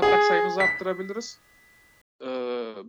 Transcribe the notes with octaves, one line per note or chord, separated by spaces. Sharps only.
G#4
B6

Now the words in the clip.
atak sayımızı arttırabiliriz. Ee,